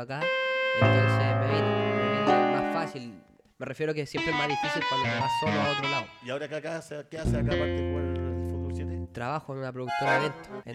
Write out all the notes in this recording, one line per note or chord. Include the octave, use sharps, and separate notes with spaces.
C5
A1 E7
G#3 G#4
D4 F#4 G5
E4
B3
G#5
D4
B4
A#2
A#5
G#2
G#4
E4
B1 A#2
F2 F3
F5 G#5 F#6
A#3 D#4 C5 F5 F#5 G#5
F#3 G#3 C6 F6
E3
C3 G#3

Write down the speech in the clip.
acá, entonces me vine, me vine más fácil. Me refiero que siempre es más difícil cuando te vas solo a otro lado. ¿Y ahora qué, acá, qué hace acá aparte de jugar el fútbol 7? Trabajo en una productora de eventos, en